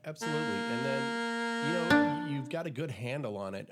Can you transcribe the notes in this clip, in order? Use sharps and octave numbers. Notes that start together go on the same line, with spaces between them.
A#3
D4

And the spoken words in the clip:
absolutely. And then, you know, you've got a good handle on it.